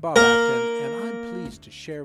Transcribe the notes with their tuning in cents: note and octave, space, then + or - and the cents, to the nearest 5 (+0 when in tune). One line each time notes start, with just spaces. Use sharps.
A#3 +0 A#4 +0